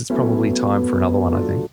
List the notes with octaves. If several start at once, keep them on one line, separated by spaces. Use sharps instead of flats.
F#3 A3 B3 C#4 E4
F#3 A3 D4 F4 A4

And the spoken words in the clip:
It's probably time for another one. I think.